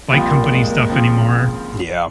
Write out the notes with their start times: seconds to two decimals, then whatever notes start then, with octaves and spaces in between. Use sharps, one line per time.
0.10 C2 A#2 F3 C4
0.30 A#3
0.50 G#3
0.70 A#3
0.90 D#2 C#3 F3 C4